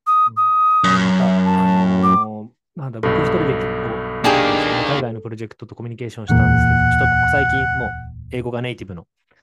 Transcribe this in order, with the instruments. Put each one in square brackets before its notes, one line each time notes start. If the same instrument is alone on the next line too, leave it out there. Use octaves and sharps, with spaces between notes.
[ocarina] D#6
D#6
[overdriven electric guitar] F#2
[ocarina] E5
A5
D6
[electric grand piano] B1 G2 [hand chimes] A4
[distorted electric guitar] D#3 A#3 [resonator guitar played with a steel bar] D4 G4 G#4
[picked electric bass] D1 E2 A#2 [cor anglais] F#5